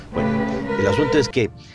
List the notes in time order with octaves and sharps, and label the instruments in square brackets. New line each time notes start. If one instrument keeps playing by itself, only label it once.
[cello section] A2 C#3 A3 G4 B4
G#3 A#4 B4